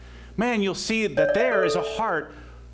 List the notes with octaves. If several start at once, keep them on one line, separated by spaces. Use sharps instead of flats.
C#5
D5
E5
A4
A4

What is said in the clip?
man, you'll see that there is a heart